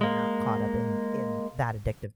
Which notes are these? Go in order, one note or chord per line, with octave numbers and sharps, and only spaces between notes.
G#3 A#3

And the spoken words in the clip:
were not caught up in in that addictive